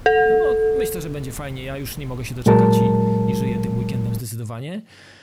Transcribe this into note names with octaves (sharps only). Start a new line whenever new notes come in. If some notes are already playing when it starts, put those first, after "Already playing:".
A4
A#2 F#3 G#3 A#4 A5